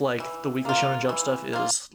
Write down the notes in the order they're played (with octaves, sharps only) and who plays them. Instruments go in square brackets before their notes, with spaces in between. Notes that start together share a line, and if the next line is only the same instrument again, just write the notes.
[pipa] E3
A#3 F4
E3
A#3 F4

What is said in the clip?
like the weekly Shonen Jump stuff is